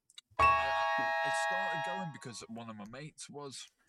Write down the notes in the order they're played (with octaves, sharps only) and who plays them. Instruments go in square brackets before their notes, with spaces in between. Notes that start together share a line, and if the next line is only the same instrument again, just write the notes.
[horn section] E5 G#5 A#5 [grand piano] C#6 E7